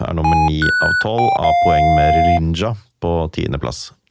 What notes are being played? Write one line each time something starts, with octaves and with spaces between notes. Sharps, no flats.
G#5
F#6
G5
F5